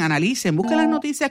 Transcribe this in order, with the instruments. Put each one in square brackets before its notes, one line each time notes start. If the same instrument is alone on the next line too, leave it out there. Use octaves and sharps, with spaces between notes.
[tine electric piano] A#3 [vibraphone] E5 F#5 A5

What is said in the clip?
analicen, busquen las noticias